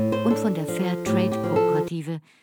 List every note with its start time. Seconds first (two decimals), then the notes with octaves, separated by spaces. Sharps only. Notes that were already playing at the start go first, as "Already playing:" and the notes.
Already playing: A2
0.12 C5
0.30 D4 A4
0.68 F3
1.06 A2 G4
1.32 G4
1.44 F3
1.56 A4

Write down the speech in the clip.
und von der Fair Trade Kooperative